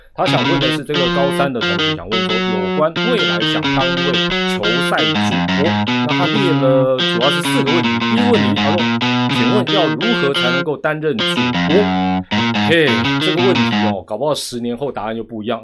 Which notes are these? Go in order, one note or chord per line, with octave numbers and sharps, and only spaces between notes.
C#3
B2
C#3
D#3
F3
F3
D#3
F#3
F#3
F3
F3
D#3
C#3
F3
F3
F3
F#3
F3
D#3
G#2
F2
F#2
G#2
B2
C#3
D#3
C#3
F3
F3
C#3
B2
A#2
A#2
G#2
G#2
G#2
A#2
B2
C#3
B2
D#3
F3
F3
F3
B2
F2
F#2
G#2
A#2
G#2
A#2
C#3
D#3
B2
A#2
G#2